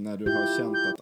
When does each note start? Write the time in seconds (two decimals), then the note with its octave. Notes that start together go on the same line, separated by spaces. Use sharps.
0.26 E4 F4 G4 G6
0.74 G6